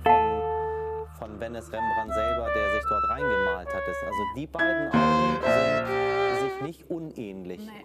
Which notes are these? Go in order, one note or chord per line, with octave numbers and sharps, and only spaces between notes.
A4 F5 A5
A5
E5
D5
E6
B4
C#5
B5
E4 G#6
D#2 C5
A#1 C5 E5
G4